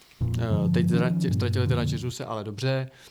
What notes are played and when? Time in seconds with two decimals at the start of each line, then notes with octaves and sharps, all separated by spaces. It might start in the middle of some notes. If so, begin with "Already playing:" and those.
0.21 F2 A#2
0.49 G2 D3 D#3 F3
0.92 D#3 F3 C#4
1.28 G2 A#2
1.66 F2 A#2 D3